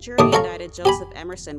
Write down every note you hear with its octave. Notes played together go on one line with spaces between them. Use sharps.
D#2 A2 A5 D6 D#6
C#4 A4 C#5 F5 A#5 C#6
G4 G#5 B5